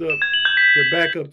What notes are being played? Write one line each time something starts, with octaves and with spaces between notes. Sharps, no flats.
E7
G#6
F#7
G6
B6